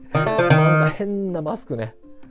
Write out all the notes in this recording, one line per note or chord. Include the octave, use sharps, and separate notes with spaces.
D#3
A3
F3
D#3